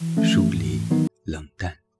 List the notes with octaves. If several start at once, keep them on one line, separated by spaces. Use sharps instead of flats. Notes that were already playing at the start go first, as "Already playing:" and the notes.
Already playing: E3
F3 A3 C#4
G#2
D#3 F#3 B3 D#4